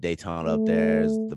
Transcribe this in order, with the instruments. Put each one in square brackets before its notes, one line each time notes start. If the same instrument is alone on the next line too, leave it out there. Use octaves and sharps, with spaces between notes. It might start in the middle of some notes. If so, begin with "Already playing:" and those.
[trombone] A3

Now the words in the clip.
Daytona up there as the